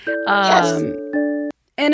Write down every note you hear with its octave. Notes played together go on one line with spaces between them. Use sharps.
E4 A4 D5 G6
D4 A4 C#5
D4 A4 D5 A6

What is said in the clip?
You. Um, yes. And